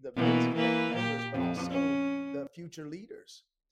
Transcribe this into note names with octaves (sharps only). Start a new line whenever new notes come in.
B2 E3 A#3
E3 A#3 B4
A#2 G4
F2
C#4